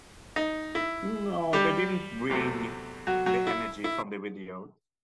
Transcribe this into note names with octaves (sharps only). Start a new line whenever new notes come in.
D#4
E4
G3 G4
E2 C3 F#3 A3
F#3 F#4
F#3 F#4
E4
E4